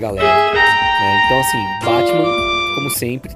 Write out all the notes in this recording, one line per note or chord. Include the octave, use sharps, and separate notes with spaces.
G#4 E5
G5 A#5
F4 D5
D6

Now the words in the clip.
galera. Né? Então, assim, Batman, como sempre,